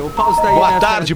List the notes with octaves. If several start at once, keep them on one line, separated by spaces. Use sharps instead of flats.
A#4
A#5
A#5
D#5
A5